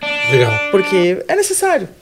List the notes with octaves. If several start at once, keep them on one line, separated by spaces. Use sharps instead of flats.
D4